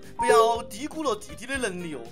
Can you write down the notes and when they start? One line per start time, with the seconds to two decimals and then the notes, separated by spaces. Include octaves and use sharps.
0.19 A#5
0.29 A4
0.39 C5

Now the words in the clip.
不要低估了弟弟的能力哦。